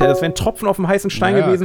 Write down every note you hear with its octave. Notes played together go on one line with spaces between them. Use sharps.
F#4 C#5